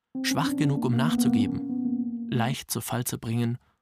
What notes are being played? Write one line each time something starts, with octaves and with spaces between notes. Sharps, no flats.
C4
C#4
D4
D4
A#3
A#3
B3
B3
A#3
C#4
B3
A#3
A3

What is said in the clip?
schwach genug, um nachzugeben, leicht zu Fall zu bringen